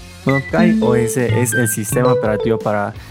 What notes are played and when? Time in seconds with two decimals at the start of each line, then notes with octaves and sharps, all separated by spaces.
0.29 B6
0.58 A3
0.82 A4
1.29 A2
1.52 G6
1.92 C#3
2.05 B4
2.40 A4